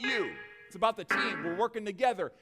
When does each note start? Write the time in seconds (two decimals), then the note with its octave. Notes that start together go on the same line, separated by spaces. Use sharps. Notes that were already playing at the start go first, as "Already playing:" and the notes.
0.04 G#4 A#4
1.11 G3 A3 A#3 C#4 G4 G#4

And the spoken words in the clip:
you. It's about the team. We're working together.